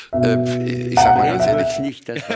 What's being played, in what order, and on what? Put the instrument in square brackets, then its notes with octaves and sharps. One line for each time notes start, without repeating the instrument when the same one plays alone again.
[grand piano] B2 E5
F#5
E5